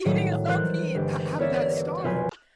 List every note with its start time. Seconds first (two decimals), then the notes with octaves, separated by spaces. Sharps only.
0.05 A2 D#3 F#3 G3
0.48 E3 A#4 C5 F#6 A6
0.94 G1 G#3 G4
1.38 B3 A#4 C#5 D5 E5
2.04 F1 B1 F4 B4 C5 G#5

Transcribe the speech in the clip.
eating a saltine. How, how did that Literally every time. start?